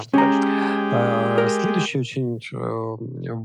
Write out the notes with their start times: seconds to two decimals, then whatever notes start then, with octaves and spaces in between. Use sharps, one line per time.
0.14 G#3 C#4 G4 A#5
1.38 A#4